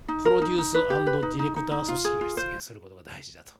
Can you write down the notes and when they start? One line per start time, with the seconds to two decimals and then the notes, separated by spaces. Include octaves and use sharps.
0.08 D#4
0.25 A#4
0.42 D#4
0.58 D#4
0.74 B4
0.90 G4
1.07 B4
1.23 D#4
1.39 D#4
1.56 D#4
1.71 D#4
1.88 F4
2.05 G#4
2.21 F4
2.37 C5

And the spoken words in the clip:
プロデュースディレクター組織が出現することが大事だと。